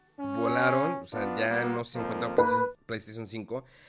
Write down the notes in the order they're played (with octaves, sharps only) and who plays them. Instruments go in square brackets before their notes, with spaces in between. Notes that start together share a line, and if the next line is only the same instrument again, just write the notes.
[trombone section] C#4
B3 D4 F4
G3 A#3 B3
F2 F3 A#3
[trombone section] A#3 [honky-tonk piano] B4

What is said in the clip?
volaron, o sea, ya no se encuentra PlayStation 5.